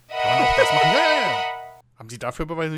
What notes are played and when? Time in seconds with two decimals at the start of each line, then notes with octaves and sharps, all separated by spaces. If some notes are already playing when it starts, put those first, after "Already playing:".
0.12 A#4 D#5 E5 F#5 B5